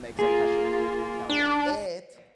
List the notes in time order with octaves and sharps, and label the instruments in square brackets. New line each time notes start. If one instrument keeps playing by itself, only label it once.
[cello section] A#3 F4 [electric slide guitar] G#4
[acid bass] D4